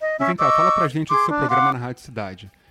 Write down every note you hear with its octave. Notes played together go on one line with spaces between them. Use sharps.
D#5
C#4 E5 C#6
D#5 C#6 D6 E6
G#4 C6 D6
D4
F5 F#5 C6 D6